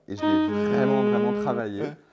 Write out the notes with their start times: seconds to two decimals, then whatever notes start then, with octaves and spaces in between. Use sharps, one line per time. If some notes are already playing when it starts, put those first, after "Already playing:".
0.19 D#4
0.51 G#3